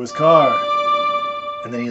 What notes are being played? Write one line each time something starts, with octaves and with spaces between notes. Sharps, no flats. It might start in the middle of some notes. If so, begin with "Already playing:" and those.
D5 D6